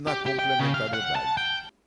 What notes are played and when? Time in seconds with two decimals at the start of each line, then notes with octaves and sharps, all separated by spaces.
0.07 G4
0.26 G4
0.39 G5
0.60 C#3
0.74 F5
0.93 F#5
1.15 A5
1.37 G5